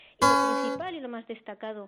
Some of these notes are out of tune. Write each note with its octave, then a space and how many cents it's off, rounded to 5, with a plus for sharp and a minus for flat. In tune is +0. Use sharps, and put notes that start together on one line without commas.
C#4 +10 B4 +45